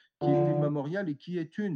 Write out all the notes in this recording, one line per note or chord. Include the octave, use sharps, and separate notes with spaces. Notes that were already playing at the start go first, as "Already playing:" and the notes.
D3 F3